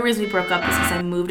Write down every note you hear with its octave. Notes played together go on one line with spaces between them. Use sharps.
A4
E2 A2 A3 C4 D#4 F#6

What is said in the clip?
reason we broke up is because I moved